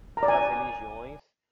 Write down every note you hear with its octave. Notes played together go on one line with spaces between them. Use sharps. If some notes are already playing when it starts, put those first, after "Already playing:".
A#5
D5
G#5